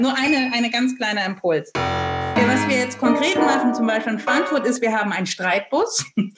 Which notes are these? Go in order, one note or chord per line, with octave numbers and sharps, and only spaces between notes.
D#7
F1
G#2
D4 A#4 D5 D#5
D4 D#4 F#4 A#4 B4 D5
C#5 D5 F#5 A#5 C#6 D#6